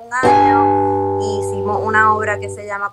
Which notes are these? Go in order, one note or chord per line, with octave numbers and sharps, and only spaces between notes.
G2 G4 G#5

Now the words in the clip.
un año hicimos una obra que se llama